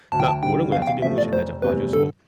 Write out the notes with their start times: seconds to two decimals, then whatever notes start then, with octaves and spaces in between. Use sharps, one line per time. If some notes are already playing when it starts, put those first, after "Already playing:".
0.12 D2 A5
0.20 G5
0.28 A5
0.42 D3 G3 G5
0.72 E2 F5
0.82 G5
0.87 F5
1.02 C3 F3 A3 E5
1.18 D5
1.33 F1 C5
1.62 E2 C3 G3 B4
1.93 D3 A4